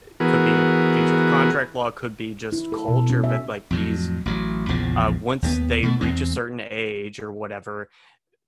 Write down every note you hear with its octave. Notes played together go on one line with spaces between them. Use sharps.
E3 B3 F#4 G#4 A#4
E4
A4
B2
C#4
E5
F2 A2 F#3
A1 F#3
A#1 E2 C#3 F3
D#2 A3 B3
B2 A3
E2 G#3 C4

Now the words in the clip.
could be a feature of contract law could be just culture but like these uh once they reach a certain age or whatever